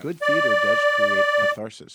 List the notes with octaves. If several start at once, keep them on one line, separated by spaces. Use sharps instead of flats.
D5